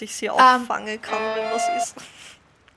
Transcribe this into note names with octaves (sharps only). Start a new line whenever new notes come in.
A3
F5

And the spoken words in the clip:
ich Ähm. sie auffangen kann, wenn was ist.